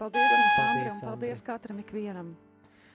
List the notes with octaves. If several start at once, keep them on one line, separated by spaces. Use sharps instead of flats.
G#5